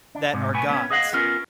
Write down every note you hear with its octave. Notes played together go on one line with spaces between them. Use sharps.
D4
G#2 C3
B2 A3 B3 G#5
B3 C#4
G#4 D#5 F5 F#5
B3 C#4 F4 A#4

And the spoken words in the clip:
that are God's.